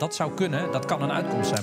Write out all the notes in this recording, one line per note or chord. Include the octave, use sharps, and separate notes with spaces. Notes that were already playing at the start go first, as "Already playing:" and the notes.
Already playing: G#4
C#3 E3 G3
C#5
C#3 E3 G3 B4
C#3 E3 G3 D#4
E4
G4
C#3 E3 G3 G#4